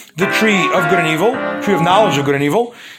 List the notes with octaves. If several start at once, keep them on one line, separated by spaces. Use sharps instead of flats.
A3 D4 E4 G4 C5
F#4
A#3 C#4 F4 F#4 A#4
E4
F3 G#3 C4 D4
C#4
E3 G#3 B3 C#4 D4